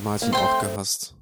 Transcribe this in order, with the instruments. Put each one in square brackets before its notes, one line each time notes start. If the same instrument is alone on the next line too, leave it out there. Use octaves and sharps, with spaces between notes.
[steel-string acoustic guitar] A#3
[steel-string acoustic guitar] A3 C4 [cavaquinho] C5 G5 C6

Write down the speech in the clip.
Martin auch gehasst.